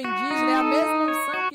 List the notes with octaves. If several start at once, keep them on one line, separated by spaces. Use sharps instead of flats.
F#4
D#4
A4
D#4
C#5
F#4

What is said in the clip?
indígena, é a mesma unção que